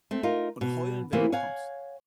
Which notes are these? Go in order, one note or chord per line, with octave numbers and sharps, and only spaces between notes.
A3 C4
D#4 F4 A#4
B2
C3 E3 A3 A#3
C#5 F5 F#5 G#5